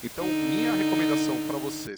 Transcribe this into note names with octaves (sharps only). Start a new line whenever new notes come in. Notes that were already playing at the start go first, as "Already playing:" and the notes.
D3 D#4